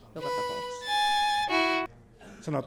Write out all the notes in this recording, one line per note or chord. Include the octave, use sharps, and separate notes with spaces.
B4 B5
G#5 A6
E4 F#4